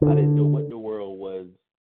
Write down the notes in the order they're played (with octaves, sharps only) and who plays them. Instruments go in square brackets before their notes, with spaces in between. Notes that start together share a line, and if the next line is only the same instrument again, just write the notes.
[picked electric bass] D3